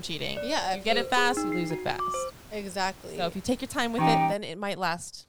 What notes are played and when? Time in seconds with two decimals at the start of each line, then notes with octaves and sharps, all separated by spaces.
0.22 C#7
0.37 D5
0.90 C5
1.17 G#4
1.37 D#4
1.52 C7
1.71 F#4
2.00 D6
2.14 C5
3.99 E3 C#4 D#4 G4 G5